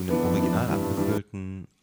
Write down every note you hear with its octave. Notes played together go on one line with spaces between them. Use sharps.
E3 B3 D4
F2
E3 B3 D4
G2
E3 G3 D4
G2
E3 G3 D4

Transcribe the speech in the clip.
einen original abgefüllten